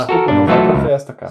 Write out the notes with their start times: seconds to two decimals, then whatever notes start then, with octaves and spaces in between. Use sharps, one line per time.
0.09 F#4 A4 A#4
0.28 G2 D4
0.47 E3 F#3 A3 F4 F#4 A4
0.74 C#2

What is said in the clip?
Desculpa, não vai pra festa, cara.